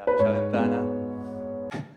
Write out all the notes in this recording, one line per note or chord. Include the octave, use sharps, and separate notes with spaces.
B4
G#2 C#5
G#3 B3